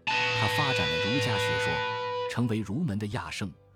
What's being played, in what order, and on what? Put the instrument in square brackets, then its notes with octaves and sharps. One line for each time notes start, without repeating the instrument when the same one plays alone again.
[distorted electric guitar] B4 A5